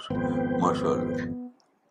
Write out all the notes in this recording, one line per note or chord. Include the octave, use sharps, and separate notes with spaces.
G#1 F2 B3 B4 C5 G5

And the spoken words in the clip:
ماشاء اللہ